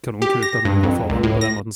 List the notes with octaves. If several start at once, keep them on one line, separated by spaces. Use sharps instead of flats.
G4
A#6
G2
F2
C#2
A2
A#6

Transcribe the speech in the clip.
kanonkult at noen går foran på den måten